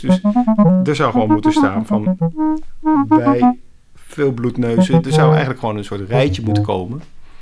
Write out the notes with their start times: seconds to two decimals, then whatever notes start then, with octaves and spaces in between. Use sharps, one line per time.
0.09 F#3
0.24 G#3
0.35 B3
0.47 A3
0.58 G#3
0.64 E3
0.69 F#3
1.14 B3
1.30 D#4
1.45 D#4
1.56 D#4
1.60 C#4
1.75 A3
1.90 G#3
2.06 F#3
2.21 E3
2.35 D#4
2.85 D#4
2.96 C#4
3.11 D#4
3.26 C#4
3.42 B3
4.77 F#3
4.93 E3
5.08 D#3
6.14 C#3
6.28 F#2
6.44 G#2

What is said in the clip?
Dus er zou gewoon moeten staan van bij veel bloedneuzen, er zou eigenlijk gewoon een soort rijtje moeten komen.